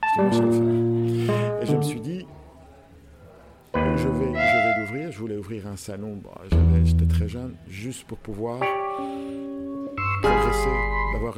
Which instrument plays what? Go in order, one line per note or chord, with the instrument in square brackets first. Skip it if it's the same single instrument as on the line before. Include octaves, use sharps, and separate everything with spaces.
[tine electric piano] A5
G3
A#2
G#3
D3
[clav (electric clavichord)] D#2 B4
[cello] E5 F5
[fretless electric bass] E2
[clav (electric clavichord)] G4 C#5 D5
[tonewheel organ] C#4
[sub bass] G2 [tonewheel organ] C6 C#6 E6
[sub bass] G1 [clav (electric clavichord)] G3 F5 [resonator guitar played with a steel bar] G#4 [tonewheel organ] B5 C6